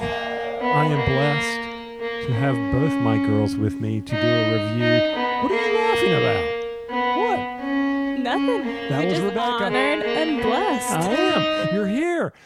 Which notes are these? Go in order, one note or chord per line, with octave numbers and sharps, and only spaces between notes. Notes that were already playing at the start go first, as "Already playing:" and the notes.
Already playing: A#3
B3
A#3
A#3
C#4
D#4
D#4
B3
A#3
B3
C#4
C#4
A#3
G#3
A#3
B3
D#4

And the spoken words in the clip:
I am blessed to have both my girls with me to do a review. What are you laughing about? What? Nothing. That You're was just Rebecca. honored and blessed. I am. You're here.